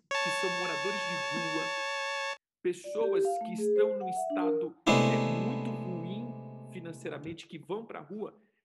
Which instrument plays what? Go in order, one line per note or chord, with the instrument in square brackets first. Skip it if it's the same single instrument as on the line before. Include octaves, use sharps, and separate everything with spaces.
[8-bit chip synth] C#5 A5
[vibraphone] D5
G4
F5
A3
G#4
C5
F#5
E5
D4
A#4
[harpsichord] C3 G#3 A3 B3 D4 E4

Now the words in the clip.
que são moradores de rua, pessoas que estão num estado é, muito ruim financeiramente, que vão para a rua,